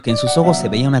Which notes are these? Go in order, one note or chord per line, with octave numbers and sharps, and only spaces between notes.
D5
F#5
B2 F#3 E5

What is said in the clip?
que en sus ojos se veía una